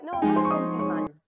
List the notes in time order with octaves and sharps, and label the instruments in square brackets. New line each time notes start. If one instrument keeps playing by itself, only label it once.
[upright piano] G5
[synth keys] F3 G#3 D#4 [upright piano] G#4 G#5
[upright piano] C5 C6
C#6
D#5 D#6
C#5 C#6